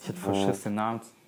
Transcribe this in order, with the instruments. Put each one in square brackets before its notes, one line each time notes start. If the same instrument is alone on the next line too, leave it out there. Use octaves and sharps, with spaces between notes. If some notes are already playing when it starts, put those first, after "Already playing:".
[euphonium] G2